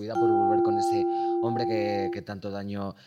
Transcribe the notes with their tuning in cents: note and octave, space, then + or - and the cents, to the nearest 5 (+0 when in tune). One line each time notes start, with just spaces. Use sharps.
F4 -15 G5 +0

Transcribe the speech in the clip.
vida por volver con ese hombre que, que tanto daño